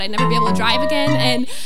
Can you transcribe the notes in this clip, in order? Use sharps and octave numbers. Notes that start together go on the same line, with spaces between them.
E3 A4 A#5 C6
F#2 F#3 B5
D#5 D6
C3 A#5 B5 D6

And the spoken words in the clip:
I'd never be able to drive again. And